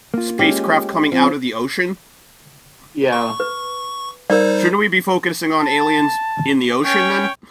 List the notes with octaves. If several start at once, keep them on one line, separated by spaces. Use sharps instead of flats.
A#3 F4
G#3 C#4 G4
F3 C4
C#6
B4
G3 D#4 A#4 C5 D5
A5
C#4 C#5 G5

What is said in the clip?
spacecraft coming out of the ocean? Yeah. Shouldn't we be focusing on aliens in the ocean then?